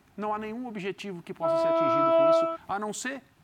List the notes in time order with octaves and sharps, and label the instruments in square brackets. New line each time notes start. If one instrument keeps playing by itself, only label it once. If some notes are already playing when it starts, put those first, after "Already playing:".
[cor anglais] E4